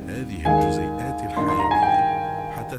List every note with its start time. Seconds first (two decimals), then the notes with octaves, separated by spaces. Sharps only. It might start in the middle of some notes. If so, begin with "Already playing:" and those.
Already playing: D#2 D#3 G3 C4
0.45 D#2 D#3 G#3 G#5
1.37 G2 D#3 A#3 D4 C6
1.48 C6
1.59 A#5
1.71 G#5
1.83 G5